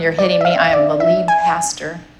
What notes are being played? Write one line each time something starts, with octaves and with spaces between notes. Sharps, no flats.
D5
E5
F5
E5
D5
E5
G#5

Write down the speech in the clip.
you're hitting me. I am the lead pastor.